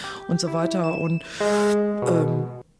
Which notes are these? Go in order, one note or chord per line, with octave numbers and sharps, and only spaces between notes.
G4
E4
E7
G#3
B2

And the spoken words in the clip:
und so weiter. Und ähm,